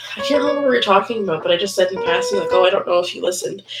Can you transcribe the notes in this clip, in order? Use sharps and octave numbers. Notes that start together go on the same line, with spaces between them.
C#5
B4
C#5
A#4
B4
B4
B4